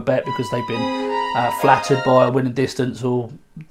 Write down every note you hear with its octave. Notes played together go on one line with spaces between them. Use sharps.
B5
C4 G#4 B5 D#6
A#5 B5
C5 D#5 F5 G#5 A#5 D#6
A#5 F6 A#6